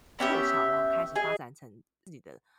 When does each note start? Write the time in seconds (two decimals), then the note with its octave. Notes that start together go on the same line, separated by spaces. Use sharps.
0.19 B3 C#4 G4 E5
1.16 G#4 D#5